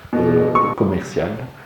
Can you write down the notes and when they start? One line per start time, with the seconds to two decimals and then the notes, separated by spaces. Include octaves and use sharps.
0.13 B2
0.39 B2
0.55 C#6